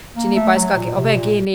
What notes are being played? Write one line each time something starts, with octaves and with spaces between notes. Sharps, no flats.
A#3
A3
F#3
A#2
C3
A#2